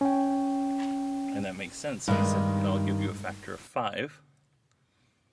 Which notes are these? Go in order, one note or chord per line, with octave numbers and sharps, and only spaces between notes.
C#4 G5
G2 D#3 G#3